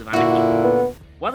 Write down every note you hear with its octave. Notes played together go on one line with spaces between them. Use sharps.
A#2 D3 E4 F#4
B3